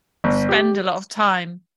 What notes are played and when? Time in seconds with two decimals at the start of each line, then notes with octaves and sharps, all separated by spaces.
0.24 G1
0.49 G4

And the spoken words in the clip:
spend a lot of time.